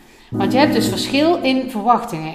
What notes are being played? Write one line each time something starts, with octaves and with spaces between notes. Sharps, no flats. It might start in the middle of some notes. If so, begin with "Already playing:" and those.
A#2 G#3 B3 D#4 F#4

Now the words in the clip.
Want je hebt dus verschil in verwachtingen.